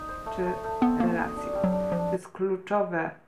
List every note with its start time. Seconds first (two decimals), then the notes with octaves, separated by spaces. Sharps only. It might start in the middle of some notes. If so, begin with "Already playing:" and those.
Already playing: D#4
0.09 C5
0.26 A3
0.45 A3
0.64 A3
0.81 B3 C4
1.00 A#3 F#4
1.18 D#4
1.36 D4
1.55 G3
1.64 F#3
1.73 D4
1.91 F3 D4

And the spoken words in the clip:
czy relację? To jest kluczowe